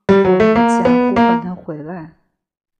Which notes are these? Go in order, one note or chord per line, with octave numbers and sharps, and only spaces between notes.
G3
F#3
A3
A#3
B3
A#3